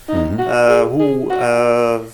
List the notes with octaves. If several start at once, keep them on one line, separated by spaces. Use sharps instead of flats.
D#4
F#4
G#4
G#4
F#4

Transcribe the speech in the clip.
Mm -hmm. uh, hoe uh,